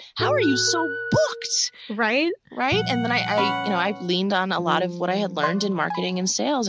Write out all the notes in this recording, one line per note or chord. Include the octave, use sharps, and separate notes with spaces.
A2 F#4 A4
F#6
A#4
A#2 F3 G3 F#5
C#4 B4
F3
D5 C6 F#6
G#5 B5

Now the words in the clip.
how are you so booked? right? right and then I, I you know i've leaned on a lot of what i had learned in marketing and sales